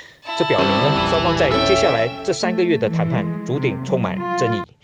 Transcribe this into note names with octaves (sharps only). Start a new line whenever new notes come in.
E4 A5
C2 G3 C#4 C5
E1 A#1 E3
C#4 A4 E5 G5
A3
E3
G#3
C3
F#3
F4